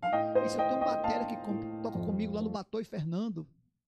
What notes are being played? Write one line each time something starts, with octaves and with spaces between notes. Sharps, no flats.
F5
A2 D#5 G5
C5 D#5
A2 D#5 G5
D#5 G5
A#3 F5 A5
A2
F2
A3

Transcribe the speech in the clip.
Uhum. Ele disse, eu tenho um batera que com- toca comigo lá no Batô e Fernando.